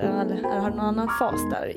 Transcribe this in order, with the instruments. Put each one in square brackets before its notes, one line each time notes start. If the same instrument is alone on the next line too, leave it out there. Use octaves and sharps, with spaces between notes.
[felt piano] A3 B3 D#4 G#4 A4
F#4 A#4 C5 G5 B5
C#2 A#2
A#5 C#6 D6 F6 G#6
E1 G#3 D#4 A#4 C6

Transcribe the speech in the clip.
Eller, eller har du någon annan fas där